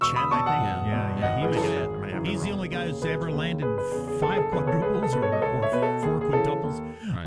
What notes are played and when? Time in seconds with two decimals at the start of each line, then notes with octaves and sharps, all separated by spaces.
0.01 E1 C#6 E6
0.16 B5 D#6
0.31 E2 B2 A5 C#6
0.46 F#5 A5
0.61 E1
0.92 E2 B2
1.22 G#1 D#5 F#5
1.42 G#4 B4
1.52 F#2 C#3 E3 A4
1.62 G#4
1.82 G#1
2.12 F#2 C#3 E3
2.42 E1
2.72 D#2 C#3
3.02 E1 G#4 B4
3.32 D#2 C#3
3.62 F#1 G#4 B4
3.77 G#4 B4
3.92 E2 G#4
3.97 C#3
4.07 G#4
4.22 F#1 A4
4.32 G#4
4.38 A4
4.52 E2 C#3 G#4 B4
4.67 A4 C#5
4.82 C#2 G#4 B4
4.94 B4
5.02 A4
5.13 B2 B4
5.22 A4 C#5
5.32 D#5
5.42 C#2 A4 C#5
5.62 C#5 E5
5.72 B2 B4
5.82 A4
6.02 D#2 G#4
6.21 G#4
6.33 C#3 E3 A4
6.63 D#2